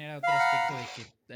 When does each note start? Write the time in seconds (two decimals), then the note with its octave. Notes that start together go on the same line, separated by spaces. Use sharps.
0.23 F5
0.27 B5
0.31 A#5
0.35 F6
0.39 F#5